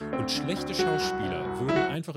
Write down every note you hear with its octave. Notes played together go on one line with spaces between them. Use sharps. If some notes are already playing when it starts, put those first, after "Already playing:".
Already playing: D2 D3 A3
C4
D3
D2
F#3 F#4
C2
C3
C2
F#3 E4
F#4